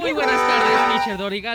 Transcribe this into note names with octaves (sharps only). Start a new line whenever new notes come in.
G3 B3 A4 B4 G5 A#5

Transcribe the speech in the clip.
Muy buenas tardes, teacher Doriga.